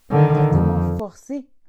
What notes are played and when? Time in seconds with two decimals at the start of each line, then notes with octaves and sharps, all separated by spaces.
0.10 D3 D#3
0.49 F2